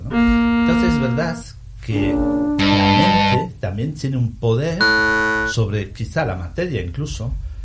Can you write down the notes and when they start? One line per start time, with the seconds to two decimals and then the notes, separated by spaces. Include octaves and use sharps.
0.12 A#3
1.92 A#2 C#3 D4
2.59 G2 B4 D#5 A5
4.81 A2 F#6